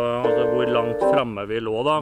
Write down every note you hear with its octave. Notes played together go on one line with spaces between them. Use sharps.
A#3 D4 A4 C5
G3 C4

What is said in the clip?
altså hvor langt framme vi lå da.